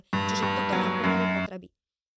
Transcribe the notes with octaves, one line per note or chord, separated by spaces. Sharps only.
G2
G2
F#3
F#2